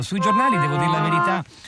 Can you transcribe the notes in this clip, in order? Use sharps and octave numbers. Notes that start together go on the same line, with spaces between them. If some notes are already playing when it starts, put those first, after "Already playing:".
C5
F4
F3
G#3
F4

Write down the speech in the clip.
Sui giornali devo dire la verità